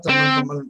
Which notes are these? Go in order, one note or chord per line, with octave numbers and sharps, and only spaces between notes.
C4